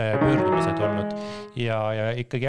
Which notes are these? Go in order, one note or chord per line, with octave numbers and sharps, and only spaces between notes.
C#3
D#3
F#3
E3
G#3